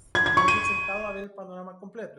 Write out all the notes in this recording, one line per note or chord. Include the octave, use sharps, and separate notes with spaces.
G#6
G#6
C#6
D#7